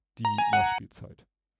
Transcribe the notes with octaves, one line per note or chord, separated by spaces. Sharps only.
A#5
G#5
F#5